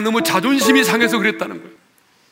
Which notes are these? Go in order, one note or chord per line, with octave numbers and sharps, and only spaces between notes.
E4
A4 C#5
E4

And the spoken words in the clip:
너무 자존심이 상해서 그랬다는 거예요.